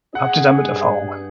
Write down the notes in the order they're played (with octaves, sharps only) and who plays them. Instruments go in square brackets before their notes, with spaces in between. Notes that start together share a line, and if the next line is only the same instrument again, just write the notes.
[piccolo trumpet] G#4 [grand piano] F#5
[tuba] G2